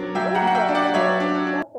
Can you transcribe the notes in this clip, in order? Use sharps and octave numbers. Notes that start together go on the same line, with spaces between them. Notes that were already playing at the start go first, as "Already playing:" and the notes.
Already playing: F#3 D4 A#4 C#5
F#3 E5 G5
F#5 A#5
A#3
F#5
E5 G5
D4
D5 F#5
F#3 C#5 E5
D4
D4